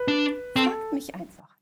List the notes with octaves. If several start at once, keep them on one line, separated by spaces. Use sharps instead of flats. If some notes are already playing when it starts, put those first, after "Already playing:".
Already playing: B4
D4
C4 A4